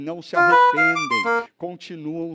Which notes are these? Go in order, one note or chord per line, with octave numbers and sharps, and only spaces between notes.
F4
B4
F5
D6
C6
A#3